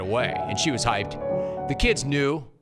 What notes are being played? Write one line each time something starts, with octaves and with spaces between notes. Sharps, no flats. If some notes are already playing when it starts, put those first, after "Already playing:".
Already playing: D2
D3 F#3 E5
F#5
G#5
E5
D2 F#5
E5
D3 F#3 D5
D5
D2 B4
C#5
D3 F#3
D2 F#5
D3 F#3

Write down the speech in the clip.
away, and she was hyped. The kids knew